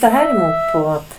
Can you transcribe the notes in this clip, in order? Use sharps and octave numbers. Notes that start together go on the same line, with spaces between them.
E5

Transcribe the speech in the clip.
det här emot på,